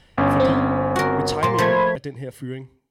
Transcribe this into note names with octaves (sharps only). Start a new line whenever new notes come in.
G1 C#4
C4
F#4 A#4
A#2 A#3 C6
F3 A3 B5 G#6